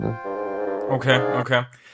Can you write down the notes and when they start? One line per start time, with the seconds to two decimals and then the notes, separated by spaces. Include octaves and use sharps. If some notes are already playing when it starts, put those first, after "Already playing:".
Already playing: F4 C5 G5
0.25 G2
0.35 G#2
0.46 G2
0.57 G#2
0.66 G2
0.77 G#2
0.87 G2
1.09 G#2 D4 G#4 D5 F5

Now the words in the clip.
Ne? Okay, okay.